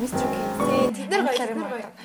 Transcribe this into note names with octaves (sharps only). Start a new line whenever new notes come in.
F#2 D#3 G#3 C4
B2 G#3 B3 D4 C#6